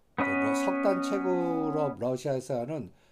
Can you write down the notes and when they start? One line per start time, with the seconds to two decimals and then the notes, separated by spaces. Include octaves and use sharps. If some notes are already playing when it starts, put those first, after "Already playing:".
0.18 B3 C#4 D#5 B5